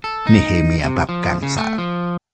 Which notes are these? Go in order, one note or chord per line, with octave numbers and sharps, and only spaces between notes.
A4
D#4
C3
F3
C#3
A3
F3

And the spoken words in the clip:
Nehemia bab kangsa.